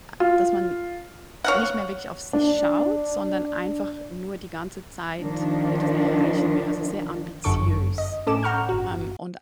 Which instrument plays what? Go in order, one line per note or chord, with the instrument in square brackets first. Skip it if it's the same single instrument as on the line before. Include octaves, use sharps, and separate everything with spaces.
[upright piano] F4
[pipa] C#5 F5 F#5
[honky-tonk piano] D4
[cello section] D#3 F3 D4
[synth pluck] G1 F#2 D3 A4 C#6 D7
D#5
A2 C#4 A4 G#5 D6 E7
F#5 A#5 C#6 F6 G6
G1 F#4